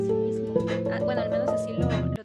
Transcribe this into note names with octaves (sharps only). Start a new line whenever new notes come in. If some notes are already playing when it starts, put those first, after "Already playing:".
Already playing: A2 F#3 G4
A4
A2 F3 B4
C5
C#5
D5
D#5
D5
D#5
E2 C3 F3